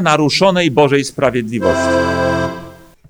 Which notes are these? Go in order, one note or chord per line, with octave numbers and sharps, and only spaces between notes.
F2 C3 E4 C5